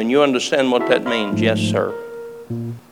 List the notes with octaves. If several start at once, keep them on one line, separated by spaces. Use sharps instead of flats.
E4 F#4 G#4 E5 A5
C#5 D#5 F5 B5 C6 F6
G#2 F3 A3
A#4
A#2